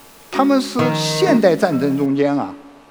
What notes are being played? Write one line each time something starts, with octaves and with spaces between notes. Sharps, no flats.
G#3 C#4 F#4
D#3 F3
G#3 C#4 F#4
F3